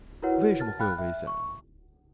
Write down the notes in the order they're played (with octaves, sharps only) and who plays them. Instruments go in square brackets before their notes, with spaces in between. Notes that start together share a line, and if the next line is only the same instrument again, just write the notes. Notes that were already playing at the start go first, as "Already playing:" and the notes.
[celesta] E4 F#4 A#4 B4 C#5 F#5
A5 F6 A6
F5 G5 B5 F6 F#6
E5
C#6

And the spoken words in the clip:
为什么会有危险啊？